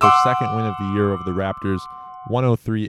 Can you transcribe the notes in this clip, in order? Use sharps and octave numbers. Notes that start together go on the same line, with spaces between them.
F#5 C6 D6 E6